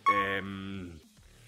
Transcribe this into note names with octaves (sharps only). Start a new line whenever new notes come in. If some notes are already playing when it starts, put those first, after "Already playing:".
C#6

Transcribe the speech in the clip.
Um,